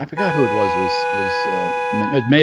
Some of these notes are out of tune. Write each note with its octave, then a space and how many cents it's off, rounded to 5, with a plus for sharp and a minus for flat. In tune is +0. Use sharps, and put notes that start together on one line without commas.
B4 +0 G#5 +0